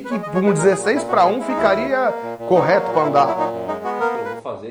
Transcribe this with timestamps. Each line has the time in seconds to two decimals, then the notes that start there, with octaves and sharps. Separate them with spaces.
0.05 B4
0.11 G#3 C#5
0.22 D#5
0.26 G#3
0.35 C#5
0.43 G#3 B4
0.58 A#2 A#4
0.71 G#4
0.75 A#2
0.83 F#4
0.92 A#2 E4
1.08 B2 F#4
1.24 G#3 G#4
1.40 G#3 E4
1.49 D#4
1.57 D#2 E4
1.73 D#2
1.89 G#3
2.05 A#3
2.22 A#2
2.38 A#2
2.54 F#3 D#4
2.71 A#3
2.87 A#2
2.93 F#4
3.03 A#2 E4
3.15 F#4
3.19 F#3
3.28 E4
3.35 A#2 D#4
3.52 F#2
3.68 G#3 D#4
3.85 B3 F#4
4.00 A#3 A#4
4.25 B4